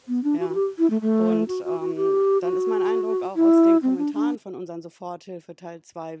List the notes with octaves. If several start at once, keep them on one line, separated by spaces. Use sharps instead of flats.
B3
D4
F#4
F#4
G4
E4
A3
A3
F#4
F#4
F#4
G4
F#4
E4
C4
D4
D4